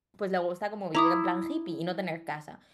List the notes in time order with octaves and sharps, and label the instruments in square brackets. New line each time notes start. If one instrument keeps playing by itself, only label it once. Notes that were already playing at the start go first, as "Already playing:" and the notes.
[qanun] E4 [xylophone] A#5 D6 D#6